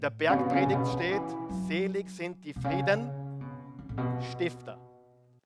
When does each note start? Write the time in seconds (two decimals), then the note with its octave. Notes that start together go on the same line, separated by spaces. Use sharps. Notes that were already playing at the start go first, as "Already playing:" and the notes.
Already playing: A2
0.30 C#3
0.34 B2
0.53 C#3
0.64 A2
0.73 B2
0.92 D#3
1.11 E3
1.49 F#3
2.56 B2
2.64 C#3
3.41 B2
3.79 D#3
3.89 A2
3.98 B2